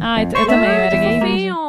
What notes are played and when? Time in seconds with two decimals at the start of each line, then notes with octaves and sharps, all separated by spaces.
0.17 F2
0.35 C5 C#6
0.48 A3 E5
0.93 E2
1.21 A#3